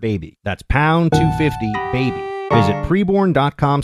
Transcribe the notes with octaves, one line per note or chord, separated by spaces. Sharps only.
A#1 F#2 A#2 D#3 F#5 A5
G4 B5 D#6 A#6
D3 G3 D4 G#4 F5 A#5 C#6